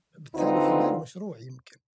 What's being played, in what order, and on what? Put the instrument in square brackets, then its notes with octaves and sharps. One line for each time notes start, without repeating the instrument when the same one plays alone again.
[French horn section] D2 D3 C4 D#4 F4 B4